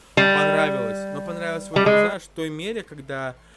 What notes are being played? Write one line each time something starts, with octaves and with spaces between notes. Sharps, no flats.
G3
G3
G#3